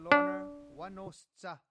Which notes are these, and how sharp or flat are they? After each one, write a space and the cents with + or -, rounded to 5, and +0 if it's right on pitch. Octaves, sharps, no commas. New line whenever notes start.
D4 -25